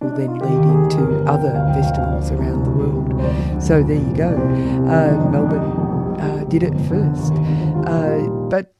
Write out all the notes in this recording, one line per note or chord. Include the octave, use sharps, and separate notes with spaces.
D4
D#4
F4
D#3 G4
D#2
D#2 G#4
D#3
G1 A#4
F3
G1 G5
G1
D2 F5
F3 G5
D2 F5
D2 F5
F3 D5
C2
C2
C2
D2
G3
C3
D2
C5
F2 D5
F3
D3
F2
A#2
C2
F3
C2
D5
C3 C5
C3
C2
C3
D#3 D#4
D4
F2 D#4
F2 D4
F2
D4
G3 D#4
A#1
A#1
A#1
G3
G3
G3
F2
G1
F2
D3
G1
D#2
D#2
D3
F3
G3 F4
A#2
D#4
G3 F4
A#2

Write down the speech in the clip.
will then lead into other festivals around the world. So there you go. Uh, Melbourne uh, did it first. Uh, but